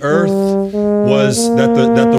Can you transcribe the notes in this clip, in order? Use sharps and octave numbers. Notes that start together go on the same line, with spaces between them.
G3
G#3
A#3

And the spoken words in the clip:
earth was, that the, that the